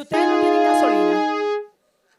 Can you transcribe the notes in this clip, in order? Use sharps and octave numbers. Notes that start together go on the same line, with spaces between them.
D#4 F4 G#4